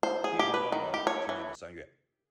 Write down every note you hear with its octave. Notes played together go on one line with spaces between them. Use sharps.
C5
G#4
G4
B4
D#3
G4
C#5
E3